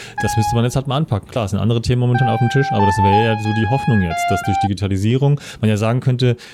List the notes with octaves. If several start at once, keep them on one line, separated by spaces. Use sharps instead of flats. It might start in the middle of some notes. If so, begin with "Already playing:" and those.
G#5
G5
A5
G#5
G#5
F5
G5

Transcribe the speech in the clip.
das müsste man jetzt halt mal anpacken. Klar, es sind andere Themen momentan auf dem Tisch, aber das wäre ja so die Hoffnung jetzt, dass durch Digitalisierung man ja sagen könnte,